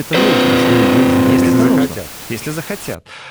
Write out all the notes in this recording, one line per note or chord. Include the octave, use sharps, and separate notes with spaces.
C4 F4 B4 C5